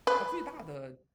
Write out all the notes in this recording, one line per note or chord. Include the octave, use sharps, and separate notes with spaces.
B4